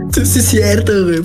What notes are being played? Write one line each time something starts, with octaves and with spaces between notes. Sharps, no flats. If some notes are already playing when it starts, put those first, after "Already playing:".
F#2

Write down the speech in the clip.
Sí, sí, es cierto, güey.